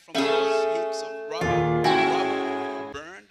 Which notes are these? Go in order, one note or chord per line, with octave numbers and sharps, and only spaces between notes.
A3 C#4 G#4 E5
D#2 A#2 A#3 F4 G#4
G#2 C#4 E4 F#4 G#4 G5 G#5 G#6